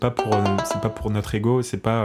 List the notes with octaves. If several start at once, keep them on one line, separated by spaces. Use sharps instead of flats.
G4
F#4
F4
E4
E4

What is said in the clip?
pas pour euh, c'est pas pour notre ego. C'est pas.